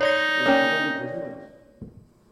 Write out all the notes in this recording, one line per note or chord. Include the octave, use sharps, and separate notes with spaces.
D#4 C#5 D5 A#6
A#3 C#4 G4